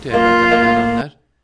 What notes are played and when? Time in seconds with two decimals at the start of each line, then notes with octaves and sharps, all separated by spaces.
0.14 A#3 F4
0.51 A#3